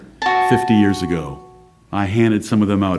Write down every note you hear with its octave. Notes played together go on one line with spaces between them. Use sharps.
F#4 A5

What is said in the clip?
50 years ago. I handed some of them out.